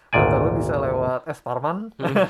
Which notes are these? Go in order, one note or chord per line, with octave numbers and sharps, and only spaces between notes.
G#1 D2 A#2 D5 G#5